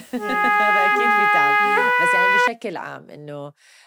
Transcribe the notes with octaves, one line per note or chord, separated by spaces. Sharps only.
G#4
G#4
B4